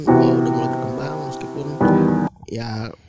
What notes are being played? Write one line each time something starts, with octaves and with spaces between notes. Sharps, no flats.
C3 E3 B3 F#4
E2 D#3 G3 B3